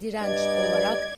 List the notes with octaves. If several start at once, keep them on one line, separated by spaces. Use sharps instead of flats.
G2 D5 D#5 G#6